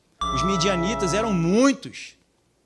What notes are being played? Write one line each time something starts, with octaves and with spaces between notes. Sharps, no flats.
A#1 C#3 E5 D6